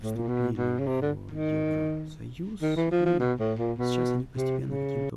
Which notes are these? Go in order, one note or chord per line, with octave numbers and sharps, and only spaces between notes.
A2
A#2
B2
B2
C#3
C3
D3
D#3
D#3
E3
F3
F3
B2
A2
A#2
B2
C3
C#3